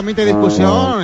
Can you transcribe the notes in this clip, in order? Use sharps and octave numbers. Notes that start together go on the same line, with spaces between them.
G#2
F#2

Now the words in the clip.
admite discusión.